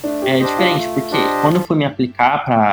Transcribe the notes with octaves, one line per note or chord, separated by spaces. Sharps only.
A3 D4
G4
D4 G4 C5 D#5
F4
A3
D4 G4 C5 D#5
F3